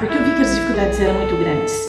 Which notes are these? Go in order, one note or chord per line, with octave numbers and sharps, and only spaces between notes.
E4
G#4
A4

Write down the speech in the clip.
Porque eu vi que as dificuldades eram muito grandes.